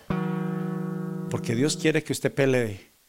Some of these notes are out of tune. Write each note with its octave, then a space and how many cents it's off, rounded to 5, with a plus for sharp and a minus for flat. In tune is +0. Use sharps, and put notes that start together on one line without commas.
D#3 +45 F#3 +0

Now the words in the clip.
Porque Dios quiere que usted pelee